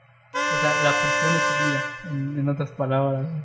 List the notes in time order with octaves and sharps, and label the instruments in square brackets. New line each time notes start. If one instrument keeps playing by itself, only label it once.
[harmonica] D4 C5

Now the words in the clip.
O sea, la prisión es su vida, en, en otras palabras.